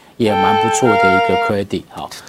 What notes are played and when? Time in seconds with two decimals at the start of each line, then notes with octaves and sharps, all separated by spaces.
0.28 A4 G5
0.85 A#4 F5